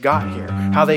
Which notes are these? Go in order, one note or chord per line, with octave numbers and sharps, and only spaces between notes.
G2
F#2
G2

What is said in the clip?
got here. How they